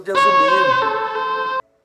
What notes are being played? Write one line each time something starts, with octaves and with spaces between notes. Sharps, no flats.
C#5
C5
A4
C5